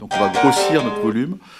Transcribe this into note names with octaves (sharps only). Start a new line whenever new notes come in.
A#3 B3 D#4 G4
A#2 A#3 F#5 A#5
G3 C4 A4
G#3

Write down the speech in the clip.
Donc on va grossir notre volume